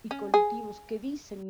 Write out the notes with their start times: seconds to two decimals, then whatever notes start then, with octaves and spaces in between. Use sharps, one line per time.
0.11 C#4
0.34 G#4